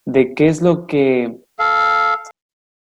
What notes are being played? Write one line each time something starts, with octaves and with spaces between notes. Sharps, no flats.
A4 F5